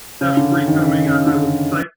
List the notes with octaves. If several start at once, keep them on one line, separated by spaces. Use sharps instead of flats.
C#3
D3
D3
D#3
C#3
C#3
D3